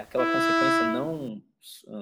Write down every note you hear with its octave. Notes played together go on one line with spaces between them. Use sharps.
E4